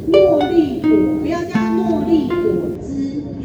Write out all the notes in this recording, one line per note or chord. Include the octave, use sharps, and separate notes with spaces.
D5
F#5
D#4
A3
F4